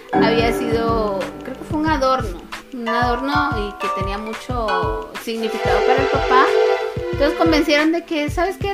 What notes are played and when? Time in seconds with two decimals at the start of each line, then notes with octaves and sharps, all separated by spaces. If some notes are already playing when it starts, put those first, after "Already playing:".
0.13 A#1 D3 D#3 G3 F#5 G#6
2.86 E5 A#5 B5 D6 A6
3.32 F#5 C6 C#6 F6 F#6
3.80 D5 A#5 D6 E7
4.27 D7
4.68 A4 G#5 B5 C#6 E6 F#6
5.31 G4 A4 B4 E5 F5 G5
6.91 F4 B4